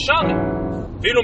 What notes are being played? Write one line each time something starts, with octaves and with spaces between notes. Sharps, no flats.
G#2 E3 F#3 C#4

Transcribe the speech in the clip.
שרי. ואילו